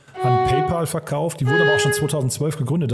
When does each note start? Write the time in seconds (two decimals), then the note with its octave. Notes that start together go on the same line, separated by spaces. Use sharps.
0.17 F#4
1.47 G#4